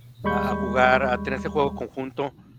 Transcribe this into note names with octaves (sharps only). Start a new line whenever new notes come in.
D#2 G3 G#3 B5 C#6 G6